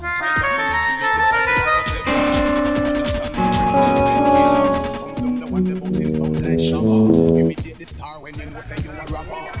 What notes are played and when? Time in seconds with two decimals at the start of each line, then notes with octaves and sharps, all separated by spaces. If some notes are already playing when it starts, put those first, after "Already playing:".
0.03 F4
0.22 D#4
0.43 C#5
0.58 A4
0.73 A#5
1.03 A4
1.18 A5
1.32 A#4
1.47 B4
1.66 D#5
2.07 C4 D4 C5 D5
3.37 A#2 F#3 G#5
3.74 G#3 B3 C#4
4.16 G#3 C#4 D4
5.19 B3
5.52 F#3
5.90 D#2
6.44 E2
6.79 A2
7.08 E2